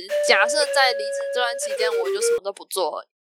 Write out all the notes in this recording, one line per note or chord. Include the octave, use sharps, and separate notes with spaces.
D5
B4
C#5
D5
C#5
B4
A#4
G4
A#4